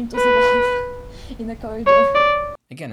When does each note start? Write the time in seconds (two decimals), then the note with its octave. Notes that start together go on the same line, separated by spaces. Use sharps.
0.17 B4
1.87 C#5
2.15 D5